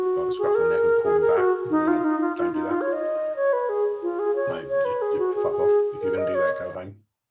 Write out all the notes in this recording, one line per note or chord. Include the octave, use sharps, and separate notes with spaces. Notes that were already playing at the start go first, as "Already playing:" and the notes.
Already playing: F#4
G#4
A#4
G#4
A#4
F#4
D#4
F4
D#4
F4
F4
D#4
F4
C#5
D#5
C#5
B4
G#4
F4
G#4
C#5
C#5
B4
G#4
F#4
G#4
G#4
A#4
D#5
C#5